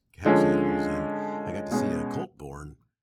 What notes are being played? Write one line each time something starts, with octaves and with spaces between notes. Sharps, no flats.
D3 F3 G#3 C#4
B2 G#3 C#4